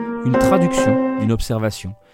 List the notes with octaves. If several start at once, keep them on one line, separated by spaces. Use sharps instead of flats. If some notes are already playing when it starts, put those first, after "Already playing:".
Already playing: A#3 A#4
C4 C5
C4 C5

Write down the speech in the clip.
une traduction d'une observation